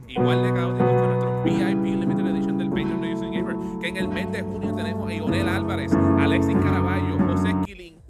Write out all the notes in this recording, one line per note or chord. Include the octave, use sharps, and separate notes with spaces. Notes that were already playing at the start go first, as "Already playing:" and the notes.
B2 F#3 B3 F#4
B2 F#3 B3 F#4
C#3 E3 G3
C#3 E3 G3
F#3 A3 E4
F#3 A3 E4
G2 F#3 A3
G2 F#3 A3
F#2 C#3 E3 A3
F#2 C#3 E3 A3
F#2 D3 F#3
F#2 D3 F#3